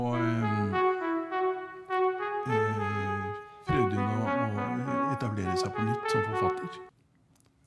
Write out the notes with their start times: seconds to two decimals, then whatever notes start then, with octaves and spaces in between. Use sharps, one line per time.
0.13 E4
0.42 G#4
0.73 F#4
1.01 E4
1.31 F#4
1.90 F#4
2.20 G#4
2.49 A4
2.78 G#4
3.68 F#4
3.97 B3
4.26 C#4
4.57 B3
4.86 C#4
5.44 F#4
5.75 G#4
6.04 A4
6.33 F#4